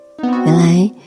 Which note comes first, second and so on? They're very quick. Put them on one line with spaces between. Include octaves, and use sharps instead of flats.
D#4 B3 C4 F#4